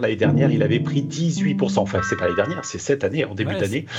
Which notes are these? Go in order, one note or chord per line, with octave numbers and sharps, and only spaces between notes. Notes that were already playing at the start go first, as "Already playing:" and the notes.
D3 E3 A#3 C4 D4 E4
G3
C#6 E6 G6 A#6 B6